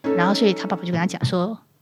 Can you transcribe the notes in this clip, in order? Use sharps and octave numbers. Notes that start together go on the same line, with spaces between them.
C#4 D#4 A4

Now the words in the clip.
然后所以他爸爸就跟他讲说，